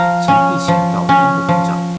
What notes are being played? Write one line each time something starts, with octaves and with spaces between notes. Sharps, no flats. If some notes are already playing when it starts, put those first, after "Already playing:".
Already playing: F3 F5 A#5
C#4
F3
C#4
F3